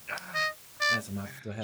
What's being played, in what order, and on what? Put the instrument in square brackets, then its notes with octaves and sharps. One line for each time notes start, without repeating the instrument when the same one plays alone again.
[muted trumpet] D#5
D5